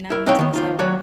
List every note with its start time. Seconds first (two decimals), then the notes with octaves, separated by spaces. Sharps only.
0.10 E4 A#4
0.26 C4 D#4 B4 C#5 F5 G5
0.39 D#3 B3
0.53 D#4 F4 C5
0.79 F#3 F#4 C#5 D5